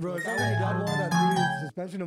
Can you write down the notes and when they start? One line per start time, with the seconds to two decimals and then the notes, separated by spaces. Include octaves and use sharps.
0.18 A#6
0.28 A6
0.38 A2 G#5 G#6
0.63 F3 A3
0.87 D3 A5 A6
1.11 F3 A3 G#5 G#6
1.31 G#6
1.36 C#3 G5 G6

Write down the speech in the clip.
Bro, it Like, I sounds like your dad would- wanted that three year suspension no